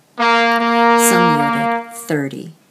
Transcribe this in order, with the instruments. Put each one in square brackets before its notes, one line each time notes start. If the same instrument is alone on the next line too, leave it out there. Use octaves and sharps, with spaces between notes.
[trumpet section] A#3
A#3
A#3